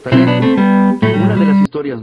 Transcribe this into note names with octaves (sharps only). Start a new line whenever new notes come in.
B2 F#3 C4 E4
B3 D4
A3 C4
G3 B3
A2 F#3 A3
G3
G3